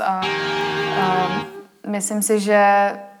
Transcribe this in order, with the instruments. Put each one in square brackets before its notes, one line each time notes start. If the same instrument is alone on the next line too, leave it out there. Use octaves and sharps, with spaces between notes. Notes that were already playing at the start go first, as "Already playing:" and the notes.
[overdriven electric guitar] F2 D#3 [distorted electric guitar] A#3 [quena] G4 [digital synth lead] G#5